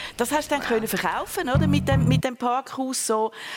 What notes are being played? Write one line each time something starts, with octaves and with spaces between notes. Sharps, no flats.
F#1
D#1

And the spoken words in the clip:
Das hast du dann ja. können verkaufen, oder? Mit dem, mit dem Parkhaus so